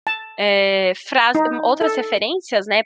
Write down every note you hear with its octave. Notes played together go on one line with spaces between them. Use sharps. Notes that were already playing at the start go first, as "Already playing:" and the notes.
A5
D#4
A4